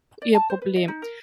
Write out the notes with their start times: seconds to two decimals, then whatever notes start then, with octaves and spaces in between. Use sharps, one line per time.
0.22 D5
0.35 A5
0.50 C5
0.62 B4
0.76 D#5
0.88 D#4
1.02 A#4